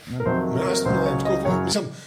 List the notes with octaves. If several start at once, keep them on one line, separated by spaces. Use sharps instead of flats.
A#4
F2 C3 D#3 F#3 C5
A#4
A#4
C#2 C#3 F#3 C5
C#5
D#5
F#2 C#3 F#3 C#5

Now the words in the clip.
Ne. Ja, jaz ne vem. Tako, mislim,